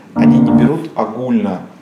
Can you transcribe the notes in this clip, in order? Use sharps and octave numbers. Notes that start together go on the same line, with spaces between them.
D3 A#3 D4
D3 A#3 D4